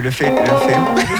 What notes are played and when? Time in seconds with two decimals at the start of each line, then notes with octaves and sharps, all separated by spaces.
0.24 C4
0.37 D#4
0.48 C#4
0.61 C4
0.73 C4
0.86 A#3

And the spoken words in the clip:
le, fé, le félou Le